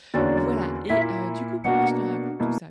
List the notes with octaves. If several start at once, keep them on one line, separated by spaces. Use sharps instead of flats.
E2 D3 A#3 C#4 F#4 D5
A#2 A#3 E4 E5
B2 A#3 D4 F#4 F#5
B2 A#3 E4